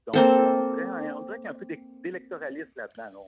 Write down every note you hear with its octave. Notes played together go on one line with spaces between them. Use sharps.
A#3 C4 A4